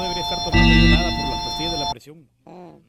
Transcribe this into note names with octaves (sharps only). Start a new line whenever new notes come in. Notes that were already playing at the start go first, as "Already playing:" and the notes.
Already playing: F5 A5
G1 G2 E3 A#3 E4 F5 A5